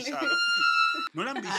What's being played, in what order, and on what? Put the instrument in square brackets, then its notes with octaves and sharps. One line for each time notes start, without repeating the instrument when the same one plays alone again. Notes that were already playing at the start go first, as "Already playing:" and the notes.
[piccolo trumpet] F6
E6